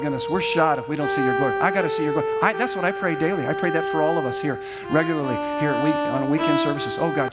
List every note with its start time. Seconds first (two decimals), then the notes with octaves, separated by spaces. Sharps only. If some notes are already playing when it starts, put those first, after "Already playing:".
Already playing: A#4
1.01 G4
1.77 A4
2.55 G4
4.85 F4
5.23 D4
6.38 E4
6.77 G4